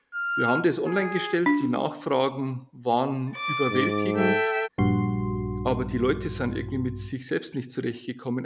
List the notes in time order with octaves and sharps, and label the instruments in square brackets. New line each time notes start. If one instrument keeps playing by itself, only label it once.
[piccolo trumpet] F6
G#4
[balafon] D4
[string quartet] D6 A6
[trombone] G#2
[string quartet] A4 E5 G5
[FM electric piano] A#1 G2 F#4 C6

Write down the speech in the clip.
Wir haben das online gestellt, die Nachfragen waren überwältigend, aber die Leute sind irgendwie mit sich selbst nicht zurechtgekommen.